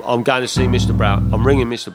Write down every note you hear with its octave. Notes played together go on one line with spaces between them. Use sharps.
B1 G#2 B2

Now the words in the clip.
I'm going to see Mr. Browett. I'm ringing Mr.